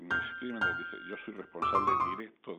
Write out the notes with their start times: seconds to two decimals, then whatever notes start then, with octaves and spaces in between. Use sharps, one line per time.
0.11 F6 G6
0.61 F6 G6
1.62 D6 E6
1.75 C6 D6
1.87 C#6 D#6
2.00 C6 D6